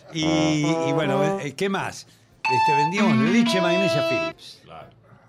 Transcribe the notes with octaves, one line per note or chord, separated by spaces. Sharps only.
F2
E3
G3
A5
A3
A#3
E4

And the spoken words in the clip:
Y, y bueno, eh, ¿qué más? Este, vendíamos leche magnesia Philips, Claro.